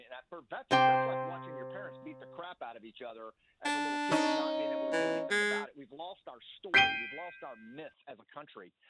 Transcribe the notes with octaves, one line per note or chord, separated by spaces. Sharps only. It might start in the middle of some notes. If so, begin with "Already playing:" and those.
C3 C5 G5
D4
C#4 D#4
E3
G#3
G6 B6 C7 D7 D#7 G7